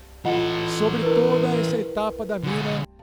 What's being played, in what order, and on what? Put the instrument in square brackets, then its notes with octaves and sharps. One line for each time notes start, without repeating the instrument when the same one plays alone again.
[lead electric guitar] E3 A4 [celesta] F4 D#5 F#5
[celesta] E4 A#4 B4
[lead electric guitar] D3 G#4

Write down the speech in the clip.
Sobre toda essa etapa da mina,